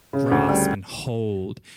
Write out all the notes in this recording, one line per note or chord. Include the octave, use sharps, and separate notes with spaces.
C#3
D2
G3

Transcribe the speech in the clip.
grasp and hold